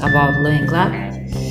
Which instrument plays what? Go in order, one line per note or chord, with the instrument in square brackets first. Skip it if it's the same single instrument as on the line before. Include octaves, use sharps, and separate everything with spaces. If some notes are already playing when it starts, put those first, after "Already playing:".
[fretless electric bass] D#3 G#3 D4 [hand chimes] A6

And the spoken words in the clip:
about living lab.